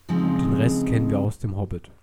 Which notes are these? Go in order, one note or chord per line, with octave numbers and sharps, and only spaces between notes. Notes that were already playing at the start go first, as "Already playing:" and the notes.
C#3 F3 G#3 C4 D#4